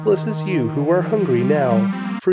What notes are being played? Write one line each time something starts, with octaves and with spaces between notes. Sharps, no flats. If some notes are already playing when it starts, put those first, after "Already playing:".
Already playing: D#3
F3
F3
G3
F3
G3
C4
A#3